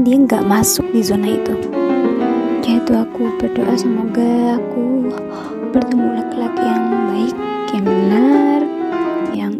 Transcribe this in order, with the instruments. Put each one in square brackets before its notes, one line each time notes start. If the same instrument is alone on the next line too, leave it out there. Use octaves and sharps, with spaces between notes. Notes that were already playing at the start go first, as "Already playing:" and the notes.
Already playing: [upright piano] G3
[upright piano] G#3 [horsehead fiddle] G4
[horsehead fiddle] F#4
[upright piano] A3
[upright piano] C#4 [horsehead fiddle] F4
[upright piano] C4
A#3
[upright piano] B3 [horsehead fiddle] E4
[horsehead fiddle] E4
F#4
[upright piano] G3
[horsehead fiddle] E4
[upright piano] G#3 [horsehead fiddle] D4
[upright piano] G#3 [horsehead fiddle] D#4
[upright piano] A3
A#3
B3
[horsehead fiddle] E4 [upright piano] F#4
[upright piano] F4
F#4
F4
[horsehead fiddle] F4 [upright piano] G4
[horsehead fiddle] G#4
[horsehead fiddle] F#4 [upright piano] A4
[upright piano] G#4
[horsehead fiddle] E4 [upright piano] G4
[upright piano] F#4
F4
D#4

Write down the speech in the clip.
dia nggak masuk di zona itu. Jadi tuh aku berdoa semoga aku bertemu laki-laki yang baik yang benar yang